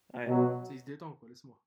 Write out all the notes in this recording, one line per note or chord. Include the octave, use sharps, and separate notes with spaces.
B2 F#3